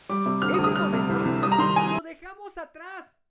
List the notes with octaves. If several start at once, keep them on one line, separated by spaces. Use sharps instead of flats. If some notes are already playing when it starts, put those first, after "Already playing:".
G3 D6
C3
D2 F6
D#6
D2
D#6
G3 F6
C3
C2
C2
G3 D#6
A#5
D#3 C6
G#5